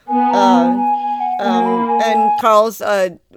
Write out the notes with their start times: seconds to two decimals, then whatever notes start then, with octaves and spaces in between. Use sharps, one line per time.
0.08 B3 G#5
0.31 A#5
0.53 G#5
0.76 G#5
0.98 G#5
1.20 F#5
1.43 A#3 G#5
1.65 B5
1.88 G#5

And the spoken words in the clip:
Uh, um, and Carl's uh,